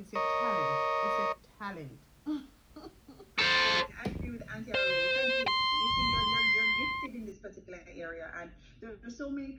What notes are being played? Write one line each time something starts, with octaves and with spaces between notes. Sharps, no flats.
A#4 C#5 D#5
A4 C5
C5
C6